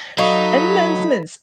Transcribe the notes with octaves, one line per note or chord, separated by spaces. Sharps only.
F#3 D#4 A4 F5 B5 C#6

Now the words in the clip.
announcements.